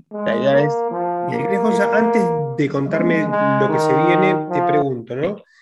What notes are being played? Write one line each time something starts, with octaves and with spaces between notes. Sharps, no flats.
G#3
A#3
F3
A#3
G#3
G#3
D#3
F3